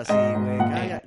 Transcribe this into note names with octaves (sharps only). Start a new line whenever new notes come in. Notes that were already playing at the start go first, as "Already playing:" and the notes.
G#2 D#5
G#2
A#2 F#5